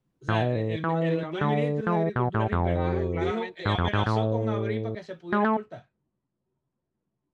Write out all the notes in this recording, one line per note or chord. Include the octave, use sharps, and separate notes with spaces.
A2
B2
A2
E3
D3
F3
E3
B2
A2
F2
G#2
F2
G#2
A2
G#3
A3